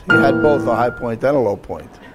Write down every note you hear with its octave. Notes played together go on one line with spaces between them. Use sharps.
A2 E3 A#3 F6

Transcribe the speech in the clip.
He had both a high point and a low point.